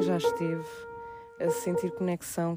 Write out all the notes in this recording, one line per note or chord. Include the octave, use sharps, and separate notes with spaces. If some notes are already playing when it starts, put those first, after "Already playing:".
Already playing: C#4 E4 G#4 A4
A#4
A#4
A#4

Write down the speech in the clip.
já esteve a sentir conexão